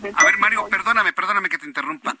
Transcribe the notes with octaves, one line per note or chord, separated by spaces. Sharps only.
B6